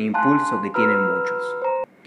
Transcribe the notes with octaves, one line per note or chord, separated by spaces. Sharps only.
F5 G#5 A5 C6 F#6
F#4 B4 A#5 B5 E6 F6
C5 A#5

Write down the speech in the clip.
impulso que tienen muchos.